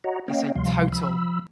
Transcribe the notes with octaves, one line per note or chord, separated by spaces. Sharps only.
F#4 C#5 D#5 F#5 A#5
A#3 C#4 C#5 D#5 F5 G5
D2 C3 F3 G3 F5 C6
F3 B5 E6